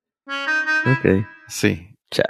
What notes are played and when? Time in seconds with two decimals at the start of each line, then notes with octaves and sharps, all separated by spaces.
0.29 C#4
0.47 D#4
0.66 D#4
0.85 E4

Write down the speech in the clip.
Ok. Sí.